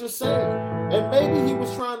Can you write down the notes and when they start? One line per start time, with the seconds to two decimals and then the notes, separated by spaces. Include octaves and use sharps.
0.23 A2 E3 A3
0.72 A2 E3
1.20 A2 E3 G3